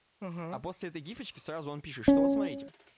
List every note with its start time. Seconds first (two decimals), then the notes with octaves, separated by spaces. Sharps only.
2.08 C#4